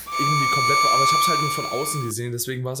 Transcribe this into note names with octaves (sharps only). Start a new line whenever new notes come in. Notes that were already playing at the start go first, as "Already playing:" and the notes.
D6 C#7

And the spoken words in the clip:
irgendwie komplett war, aber ich habe es halt nur von außen gesehen, deswegen war es